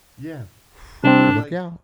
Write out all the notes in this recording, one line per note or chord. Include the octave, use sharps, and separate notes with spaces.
C3 G3 C4 D4